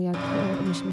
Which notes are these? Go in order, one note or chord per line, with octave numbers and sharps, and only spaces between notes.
F2 A#2
D#3
C#3
C3
C#3
C#3 F3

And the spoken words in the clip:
jak e, odnosimy